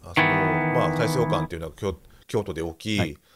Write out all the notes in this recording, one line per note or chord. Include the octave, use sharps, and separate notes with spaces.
D#3 E3 B3